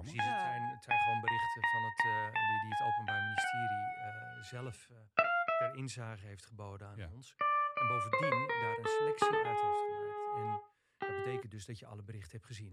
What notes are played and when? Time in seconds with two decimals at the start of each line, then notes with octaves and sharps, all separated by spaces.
0.19 G#5
0.91 G#5
1.28 A#5
1.64 A#5
2.00 A#5
2.36 A5
2.72 G#5
3.08 G5
3.38 G5
3.44 F#5
5.19 E5
5.24 F5
5.48 E5
7.41 D5
7.77 D5
8.13 C5
8.23 C#5
8.32 C5
8.49 A#4
8.85 A4
9.22 G#4
9.33 A4
9.45 G#4
11.02 G4